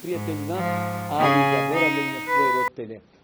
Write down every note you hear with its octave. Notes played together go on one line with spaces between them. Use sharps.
G#2
G#2 F3
C#3 G#4
D#4
B4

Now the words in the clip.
prijateljima, ali zaboravljaju na svoje roditelje.